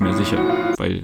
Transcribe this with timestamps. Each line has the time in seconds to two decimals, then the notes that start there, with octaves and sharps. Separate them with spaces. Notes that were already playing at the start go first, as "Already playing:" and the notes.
Already playing: B1 A2 F3
0.37 F#4
0.49 F4